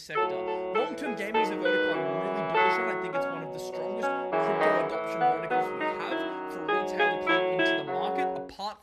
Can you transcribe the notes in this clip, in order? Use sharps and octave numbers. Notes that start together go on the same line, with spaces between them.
A2 F#3 A4
A4
A2 E3 A4
G#4
G#2 D#3 F#3 A4
B4
F#2 E3
A2 F#3 A4
B2 F#3 C#4
B2 F#3
C#4
F#2 C#3 E3
D#4
A2 E3
B3
G#2 D#3 F#3 B3
D#4
F#2 D#3 F#3 E4
G#2 F#3 G#4
G#4
A2 F#3 E4
E4
F#2 C#3 F#3
F#4